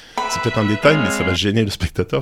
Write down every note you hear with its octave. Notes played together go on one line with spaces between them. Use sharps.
B4 E5 B5
G#3 C4 C#5 F5